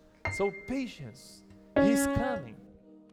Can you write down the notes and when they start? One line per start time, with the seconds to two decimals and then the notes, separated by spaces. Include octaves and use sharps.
0.25 C7
1.76 C#4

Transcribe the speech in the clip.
So, patience, He's coming.